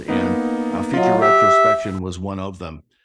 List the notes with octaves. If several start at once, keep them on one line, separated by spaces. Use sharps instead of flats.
A#3 B3 D#4
F#3 F4 D#5
G4 E5